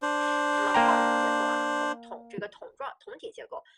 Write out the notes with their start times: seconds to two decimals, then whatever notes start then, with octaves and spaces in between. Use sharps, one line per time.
0.02 D4 C5
0.74 A#3 G5 A#5